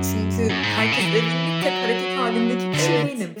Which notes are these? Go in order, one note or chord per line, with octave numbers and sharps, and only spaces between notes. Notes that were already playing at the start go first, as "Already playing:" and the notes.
Already playing: F#2
F#2
G#2
A2
C#3
F#3
E3
F#3
D3